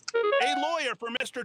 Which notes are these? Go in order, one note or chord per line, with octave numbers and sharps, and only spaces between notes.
A#4
G#4
C#5
F#5